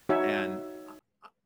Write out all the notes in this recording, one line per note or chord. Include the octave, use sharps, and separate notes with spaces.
D#4 F#4 C#5 E5 G#5